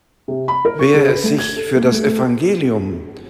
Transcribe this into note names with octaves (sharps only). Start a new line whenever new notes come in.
C3
B5
A#4
C#6
C#3
B4
A3
G#6
A4
A#3
A3
A3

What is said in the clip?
Wer sich für das Evangelium